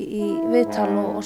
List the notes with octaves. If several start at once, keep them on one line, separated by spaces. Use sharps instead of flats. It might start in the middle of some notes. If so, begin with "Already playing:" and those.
E4
G#2